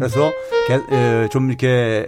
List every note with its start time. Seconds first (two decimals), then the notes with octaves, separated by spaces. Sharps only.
0.12 C5
0.52 A#4
0.91 G#4